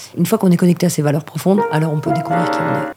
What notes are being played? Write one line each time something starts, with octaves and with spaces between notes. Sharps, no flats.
A#4
E4 F5
D#2 C#3 D4 F5